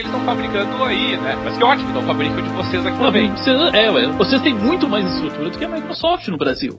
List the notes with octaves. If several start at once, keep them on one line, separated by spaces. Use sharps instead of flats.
A2 A3 C4 D#4 A#4
G2 F3 C4 D#4
F3 A3 D4